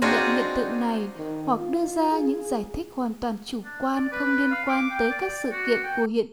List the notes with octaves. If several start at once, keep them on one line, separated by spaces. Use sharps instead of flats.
C4 D4 D#4 F4 F#4 G#4
D#3
F4
G#4
D4
D5
B4
F5
D6
G5
D5
F#4
G5